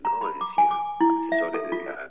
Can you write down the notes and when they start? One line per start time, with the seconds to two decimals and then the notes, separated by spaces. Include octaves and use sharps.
0.05 A#5
0.21 B5
0.41 D6
0.58 G#5
0.71 D6
1.01 E4
1.32 E5
1.54 A4
1.72 F4